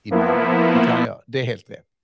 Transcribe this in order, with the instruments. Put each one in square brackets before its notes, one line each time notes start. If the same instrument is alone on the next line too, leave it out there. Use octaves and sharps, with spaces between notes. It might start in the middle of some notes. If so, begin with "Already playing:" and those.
[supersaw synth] F3 A#3 B3 E4